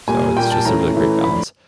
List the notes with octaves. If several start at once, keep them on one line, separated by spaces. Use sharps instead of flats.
A#2 G3 A#3 G#5
A#2 G3 A#3 G5
A5
E3 A3 C#4 A#5
E3 A3 C#4
F3 A3 D4 B5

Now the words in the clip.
So it's just a really great balance.